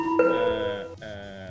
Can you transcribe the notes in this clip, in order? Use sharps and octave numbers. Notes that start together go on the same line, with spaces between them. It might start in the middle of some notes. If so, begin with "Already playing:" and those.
Already playing: E4 B5
B4